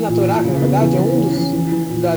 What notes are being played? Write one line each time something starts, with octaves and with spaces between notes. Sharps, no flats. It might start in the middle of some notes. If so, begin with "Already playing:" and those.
Already playing: E3
A#2
A#2
C#3
B3
E3
E3
C#4
E3
E3
E3
A#2